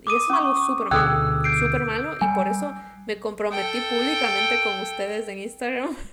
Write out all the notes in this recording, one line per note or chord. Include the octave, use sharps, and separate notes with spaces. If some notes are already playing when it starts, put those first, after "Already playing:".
D6 D#6 D#7
C#4 C#6
D2 B2 G#4 A4 G5 E6 F#6 G#6
G6 C7 D7
G3 G#5
A4 G5